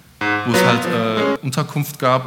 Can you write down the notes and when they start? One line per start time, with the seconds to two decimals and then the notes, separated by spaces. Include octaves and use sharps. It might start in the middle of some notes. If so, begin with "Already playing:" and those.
0.21 G#2
0.54 F#3 B3 F4 B4
0.85 F3
1.17 G#3 C#4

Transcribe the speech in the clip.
wo es halt äh, Unterkunft gab.